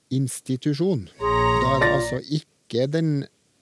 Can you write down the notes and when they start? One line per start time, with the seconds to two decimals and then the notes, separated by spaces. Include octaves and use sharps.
1.21 A#1 G#4 C#5 A#5 C6
1.81 F4 D5 A6 A#6